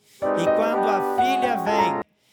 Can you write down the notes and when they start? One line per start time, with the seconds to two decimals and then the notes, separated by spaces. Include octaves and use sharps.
0.22 G#3 C4 D#4 G4 B4 D5
0.47 D#5
0.70 B3 D4 G4 B4
1.18 G#3 C#4 F#4 F#5
1.43 G5
1.67 G#3 C#4 F4 A4 A5
1.78 A#5